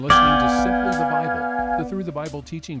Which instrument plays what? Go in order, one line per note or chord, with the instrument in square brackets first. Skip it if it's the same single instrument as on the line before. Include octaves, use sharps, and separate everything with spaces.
[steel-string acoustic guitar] B3 [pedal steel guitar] D5 G5 [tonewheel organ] F5 G#5 [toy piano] D6